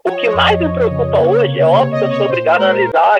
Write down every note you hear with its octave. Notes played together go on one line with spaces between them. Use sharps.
F3 C#5
D#5
C#5
F2
F2
C#3
A#3
C3
C3 C#5
D#5
C3
C#5
A#2 C5
G#3 A#4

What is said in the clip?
O que mais me preocupa hoje, é óbvio que eu sou obrigado a analisar a